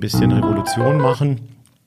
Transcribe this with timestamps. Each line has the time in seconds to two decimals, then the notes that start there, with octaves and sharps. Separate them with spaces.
0.14 B1
0.43 E4
0.67 G5
0.80 C5
1.00 B4